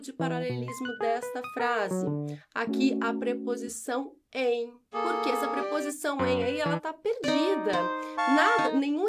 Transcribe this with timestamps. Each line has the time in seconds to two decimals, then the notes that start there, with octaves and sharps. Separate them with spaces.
0.20 E3
0.50 B2
0.68 C6
0.85 F#6
1.01 G#4
1.23 B4
1.44 D#6
1.60 A#4
1.91 F#3
2.07 D3
2.67 A3 C#4 F#4
4.94 A#3 G#4 A4
5.57 G4 D5
6.19 F#2
6.42 B4
6.66 E3
7.24 D#4 D5
7.73 C5
8.18 F5 A5 C#6
8.59 D#4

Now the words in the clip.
de paralelismo desta frase? Aqui a preposição em porque essa preposição em aí ela está perdida. Nada, nenhum